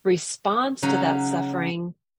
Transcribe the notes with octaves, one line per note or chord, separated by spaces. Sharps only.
C#3 F#3 D#4